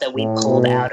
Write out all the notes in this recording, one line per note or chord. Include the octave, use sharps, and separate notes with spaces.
A2
B2